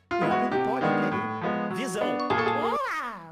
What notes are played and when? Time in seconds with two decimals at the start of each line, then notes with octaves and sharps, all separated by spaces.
0.11 F4
0.21 G#3 B3 E4
0.31 F#4
0.51 C3 G4
0.81 D#3 G#3 B3 D4
1.12 A2
1.41 F3 G#3 B3
1.70 F#3
2.01 B3 D4
2.30 A#2 G#4
2.38 A4
2.46 G#4
2.61 A#3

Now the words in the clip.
E homem não pode, porque é E, né? Visão. Boa.